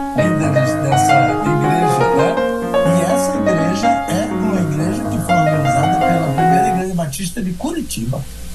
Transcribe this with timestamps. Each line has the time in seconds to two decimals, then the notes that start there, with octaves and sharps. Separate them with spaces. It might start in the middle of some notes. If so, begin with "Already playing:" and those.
Already playing: C#4
0.18 G#2 D#5
0.43 G#1
0.56 D#5
0.67 D#3
0.91 G#1 F#5
1.09 F5
1.16 D#3
1.29 G#4
1.40 G#3
1.46 F4
1.64 C#4 F#4
1.82 G#4
1.89 F3
2.01 A#4
2.12 C#4
2.19 C5
2.37 A#3 C5
2.62 F3
2.74 C#5
2.85 F#2
3.09 C#4 C#5
3.35 G#2
3.46 D#5
3.58 C#4
3.83 C#4 F5
4.08 G#2
4.31 F#3
4.55 G#1
4.80 G#2
5.04 G#1
5.28 G#1 F5
5.46 D#5
5.53 G#1
5.65 F5
5.77 G#1
5.83 F#5
6.01 C4 F5
6.26 C#3
6.38 F#4
6.50 C#3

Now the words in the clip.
líderes dessa igreja, né? E essa igreja é uma igreja que foi organizada pela primeira igreja batista de Curitiba.